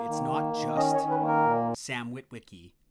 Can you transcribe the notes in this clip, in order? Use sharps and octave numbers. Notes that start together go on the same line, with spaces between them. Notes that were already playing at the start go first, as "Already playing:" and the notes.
Already playing: A#3
D#3
A#3
D#3
C#4 D#5
C#5
D#3
B4
A#3
A#4
A#2